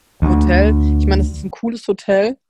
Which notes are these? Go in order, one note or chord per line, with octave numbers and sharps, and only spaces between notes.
D2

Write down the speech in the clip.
Hotel. Ich meine, das ist ein cooles Hotel.